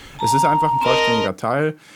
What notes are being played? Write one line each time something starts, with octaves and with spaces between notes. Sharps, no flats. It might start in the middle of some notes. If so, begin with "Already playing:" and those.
A5 A#5
C4 A#4 D#5 A5